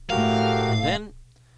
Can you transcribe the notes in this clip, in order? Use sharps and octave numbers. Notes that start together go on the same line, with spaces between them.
A2 A3 F#4 G4 A#4 F5